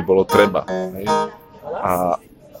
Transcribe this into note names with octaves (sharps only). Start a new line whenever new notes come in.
D#3 G#3 D#4 A#4
F#2
D#3 G#3 D#4 A#4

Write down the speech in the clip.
bolo treba. Hej? A